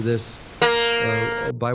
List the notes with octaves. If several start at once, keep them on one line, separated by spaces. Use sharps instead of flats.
A#3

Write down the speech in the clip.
this uh, by